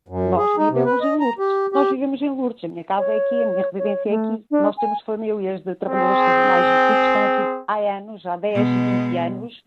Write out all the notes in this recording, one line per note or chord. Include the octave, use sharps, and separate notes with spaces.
F#2
G#4
D#4
C3
B4
D#5
A#5
G4
G4
C#5
C#5
A3
D4
G#5
C4 G#4
B2 G#3